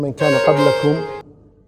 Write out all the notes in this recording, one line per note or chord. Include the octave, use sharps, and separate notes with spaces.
C5 C#5
A#4
G#4
A#4 C5
G#4